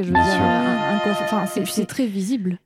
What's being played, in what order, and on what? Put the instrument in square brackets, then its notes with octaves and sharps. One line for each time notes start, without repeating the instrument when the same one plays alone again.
[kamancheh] F4 D#5 [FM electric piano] A5 A6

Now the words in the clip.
Je veux Bien dire, sûr. euh, Oui. un, un coiffeur. Enfin, c'est, c'est très visible.